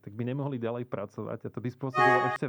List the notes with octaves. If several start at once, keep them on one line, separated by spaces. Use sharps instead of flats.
F#4 G#4 D#5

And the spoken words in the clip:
tak by nemohli ďalej pracovať a to by spôsobilo ešte